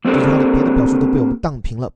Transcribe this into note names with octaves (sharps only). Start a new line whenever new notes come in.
A#3 C4 D4 G4 A4 A#4